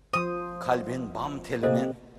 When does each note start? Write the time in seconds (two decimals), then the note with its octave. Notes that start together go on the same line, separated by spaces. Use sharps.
0.13 F3 C5 D#6
1.63 C3 A#3 G4 A4 C5 D#5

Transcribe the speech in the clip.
kalbin bam telinin